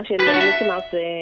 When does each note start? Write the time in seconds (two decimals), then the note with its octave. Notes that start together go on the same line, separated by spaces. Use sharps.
0.20 B4
0.27 D4
0.34 F#4
0.41 E5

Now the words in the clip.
של אה, מיקי מאוס זה